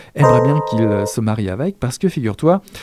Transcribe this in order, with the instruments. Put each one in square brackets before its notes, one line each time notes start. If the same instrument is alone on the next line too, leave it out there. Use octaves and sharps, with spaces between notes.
[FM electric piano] A4 B4 C5 D#5 A#5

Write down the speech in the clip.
aimerait bien qu'il se marie avec, parce que, figure-toi,